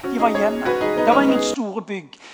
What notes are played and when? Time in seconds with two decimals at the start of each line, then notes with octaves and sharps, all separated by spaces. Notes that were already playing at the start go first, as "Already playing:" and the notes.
0.03 C#4 F#4
0.19 D#4 G#4
0.35 G#4 C#5
0.65 F#4 B4
0.81 D#4 G#4
0.96 B3 D#4
1.12 G#3 C#4
1.28 B3 D#4
1.36 G#4